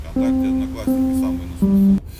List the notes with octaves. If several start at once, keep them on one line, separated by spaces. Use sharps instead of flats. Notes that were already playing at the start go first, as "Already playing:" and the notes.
C4
C4
G3